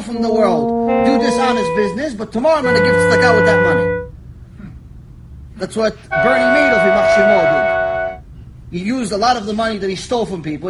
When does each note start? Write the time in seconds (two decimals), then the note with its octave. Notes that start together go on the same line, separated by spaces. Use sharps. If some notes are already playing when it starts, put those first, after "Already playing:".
0.14 A#3
0.88 C4
1.19 B4
2.63 G2 F3 B4
6.12 F#2 F#4 E5 F#5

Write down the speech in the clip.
from the world, do dishonest business, but tomorrow I'm going to give tzedakah with that money. That's what Bernie Madoff, Imach did. He used a lot of the money that he stole from people.